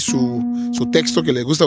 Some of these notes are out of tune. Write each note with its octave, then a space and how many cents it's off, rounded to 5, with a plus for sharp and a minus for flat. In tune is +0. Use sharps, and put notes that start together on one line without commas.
B3 -45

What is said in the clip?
su, su texto que les gusta